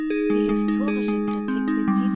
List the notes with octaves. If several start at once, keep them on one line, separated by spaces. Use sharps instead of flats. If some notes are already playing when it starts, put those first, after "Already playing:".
Already playing: D#4
G#4
G#3
G#3
D#4
G#4
G#3
G#3
C4
D#4
G3